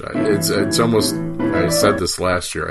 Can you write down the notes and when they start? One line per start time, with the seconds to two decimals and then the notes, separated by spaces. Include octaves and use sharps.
0.14 A2 E3 E5
0.56 A2 E3
0.98 A2 E3
1.39 A2 E3 B4
1.54 E5
1.68 D5
1.82 A2 C#5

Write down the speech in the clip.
I, it's it's almost. I said this last year.